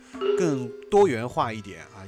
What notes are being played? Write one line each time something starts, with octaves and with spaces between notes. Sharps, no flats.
G4 G#4